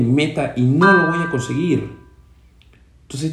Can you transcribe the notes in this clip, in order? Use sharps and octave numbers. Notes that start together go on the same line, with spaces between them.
B5 D6 F6 G6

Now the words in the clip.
meta y no lo voy a conseguir. Entonces